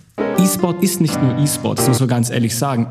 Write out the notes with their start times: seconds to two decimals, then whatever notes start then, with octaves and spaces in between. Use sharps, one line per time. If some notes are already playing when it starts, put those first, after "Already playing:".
0.18 G#3 B3 C#4 A4 A#4 C#5
0.34 D4 G4
0.59 F4
1.08 G2 B2
1.78 D#2 A#2 A#3 G4